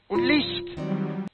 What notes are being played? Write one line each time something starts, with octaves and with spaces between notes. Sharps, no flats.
G2 C3 F3 F4
D#3 F#3 G3 C4 D5